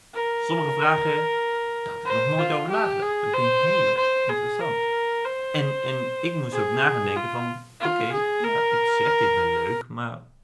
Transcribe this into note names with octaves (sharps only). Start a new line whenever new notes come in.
A#4
C5
F4
G4
G#4
C5
C5
G#4
A#4
C5
G#4
F4
F4
G#4
A#4